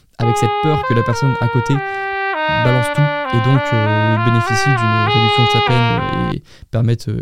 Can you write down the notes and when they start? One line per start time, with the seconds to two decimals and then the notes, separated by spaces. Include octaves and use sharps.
0.22 G#4
0.83 C5
1.13 A#4
1.75 G4
2.34 D#4
2.65 D4
2.95 D4
3.25 C4
3.55 D4
3.86 D#4
4.17 F4
4.47 G4
4.77 F4
5.07 G#4
5.68 A#3
5.98 C4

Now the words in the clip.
avec cette peur que la personne à côté balance tout et donc euh, bénéficie d'une réduction de sa peine euh, et permette euh,